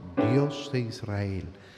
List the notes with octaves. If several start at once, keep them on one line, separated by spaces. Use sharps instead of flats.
D3 C#4 D4 E4 G4 B4